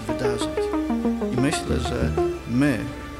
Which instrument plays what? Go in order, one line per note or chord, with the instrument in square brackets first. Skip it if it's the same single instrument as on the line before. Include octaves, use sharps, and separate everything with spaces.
[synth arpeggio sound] D#4
G#4
D#4
G#4
D#4
A#3
A#3
G#3
F4
F4
D#2
F4
D#2
F4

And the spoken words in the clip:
wydarzyć. I myślę, że my